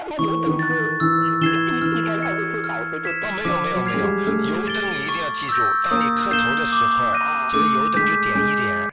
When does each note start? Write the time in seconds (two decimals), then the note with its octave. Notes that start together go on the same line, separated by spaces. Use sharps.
0.19 E3 C#6
0.46 D#3
0.59 F#6 A6
1.00 E3 E6
1.41 E3 G#6 C7 E7 G7
1.82 E3 F6
2.23 G#6 C#7
2.64 F6
3.04 G#6 B6 E7
3.45 F3 D6
3.72 F#3
3.86 F6 G#6 C7 F7
3.94 G#3
4.00 G3
4.27 A3 F6
4.68 A6 D7 G7
5.09 C#6
5.49 E6 G6 A#6
5.90 A#3 D#6
6.31 A#3 G6 C7 E7 G7
6.72 D6
7.13 F#6 A#6 D#7
7.54 A3 D6
7.94 G#3 G6 B6
8.35 G#3 G6